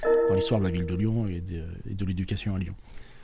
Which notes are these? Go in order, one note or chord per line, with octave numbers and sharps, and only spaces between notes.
E4 A#4 D#5